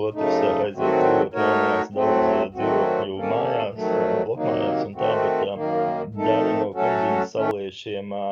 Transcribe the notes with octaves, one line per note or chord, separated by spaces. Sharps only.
F#2 C#3 A3 D#4
D#3 F#3 A3 C4 F#4
A3 D#4 F#4 A#4 C#5
A2 F#3 A3 C4
D#3 F#3 A3 C4 F#4
C3 D#3 A#3 C#4 A4
F2 D#3 F#3 A3
C3 D#3 F#3 A#3 D#4
D#3 A3 C4 F#4
F#2 D#3 A#3
F2 D#3 A3 D#4 A4
F#3 A3 C#4 F#4 A4
D#3 A3 C#4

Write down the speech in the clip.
otrs uh, aiziet dzīvot jaunajā mājās, daudz dzīvokļu mājās, blokmājās un tā, bet daļa no kundziņas saliešiem